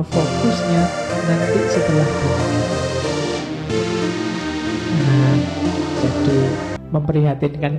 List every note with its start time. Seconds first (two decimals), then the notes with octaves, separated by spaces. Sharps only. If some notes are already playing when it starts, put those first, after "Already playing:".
0.12 F2 C3 F3 D5 F5
0.44 A2
0.49 F3
0.77 D#2 D#3 D5 F5
1.09 A2 F3 C5 D#5
1.41 A2 F3 A4 C5
1.74 A2 F3 A#4 D5
2.06 F2 D3 F3
2.39 D#2 D3 F3 C5 D#5
2.71 F2 C3 D#3 C5 D#5
3.04 D#2 D3 F3 A#4 D5
3.36 D#2 D#3
3.69 A2 F3 F4 A4
4.02 A2 F3 D#4
4.34 D#2 D#3
4.66 A2 F3 D#4
4.99 A2 F3 D4
5.32 F2 D#3
5.64 F2 D3 F3 D#4
5.96 F2 C3 D#3 D4
6.29 G2 F3 D#4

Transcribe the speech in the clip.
fokusnya nanti setelah dunia. Ah, jadi memprihatinkan